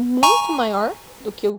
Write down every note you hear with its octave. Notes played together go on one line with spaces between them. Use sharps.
G#5 A#5 C#6